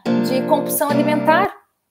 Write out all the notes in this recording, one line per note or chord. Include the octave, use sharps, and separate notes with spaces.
C3 F3 A#3 D4
C3 G3 A#3 D4 A#4